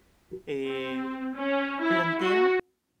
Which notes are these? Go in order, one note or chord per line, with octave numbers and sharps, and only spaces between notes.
C4
C#4
E4
F#4